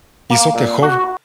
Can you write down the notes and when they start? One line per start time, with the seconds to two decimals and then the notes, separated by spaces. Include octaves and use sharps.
0.30 A#3
0.55 A#2
0.82 F#4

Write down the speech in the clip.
hizo que Job